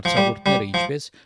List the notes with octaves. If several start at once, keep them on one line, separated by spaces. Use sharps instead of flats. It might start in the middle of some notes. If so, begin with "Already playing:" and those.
F3
G3
G3
F3